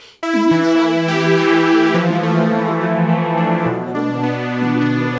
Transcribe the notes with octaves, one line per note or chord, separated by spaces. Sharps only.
E4
E3
E4
G4
E3
E3
F3
A3
F3
A3
A3
D4
B2
D4
B3
B2
D4